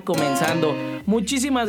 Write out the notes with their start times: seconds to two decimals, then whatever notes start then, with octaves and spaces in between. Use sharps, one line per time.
0.14 C#4 F4
0.44 C3 D#4